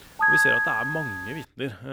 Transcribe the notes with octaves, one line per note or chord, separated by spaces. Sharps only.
A5 D#6 G#6